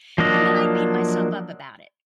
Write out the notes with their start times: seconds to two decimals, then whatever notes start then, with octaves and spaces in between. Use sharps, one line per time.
0.18 F3 F#3 A#3 D4 D#5